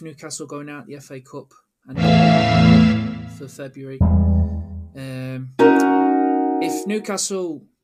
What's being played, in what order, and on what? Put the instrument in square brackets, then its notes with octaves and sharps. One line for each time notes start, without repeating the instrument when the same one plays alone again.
[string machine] E2 A2 E3 E5 F5 E6
[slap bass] E2 G3 G#3
[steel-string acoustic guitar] C#4 D#4 F#4 A#4